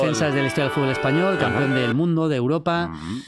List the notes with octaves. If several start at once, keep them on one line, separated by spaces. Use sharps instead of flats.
G3 F#4
E4
G4
D4 F#4
A4
E4 G4
G3 F#4 A4
D3
D4